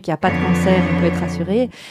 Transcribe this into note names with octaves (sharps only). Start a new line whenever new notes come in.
F2 D3 B3 C#5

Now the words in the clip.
qu'il n'y a pas de cancer, on peut être rassuré.